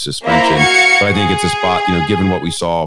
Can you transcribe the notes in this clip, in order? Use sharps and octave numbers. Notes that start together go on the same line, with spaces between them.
A#3 E4 C5 A#5
F#4 F5 G#6 C#7
G#4